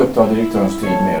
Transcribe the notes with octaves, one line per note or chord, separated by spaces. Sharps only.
E4
G1 A#3 C#5 A5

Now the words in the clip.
uppta direktörens tid mer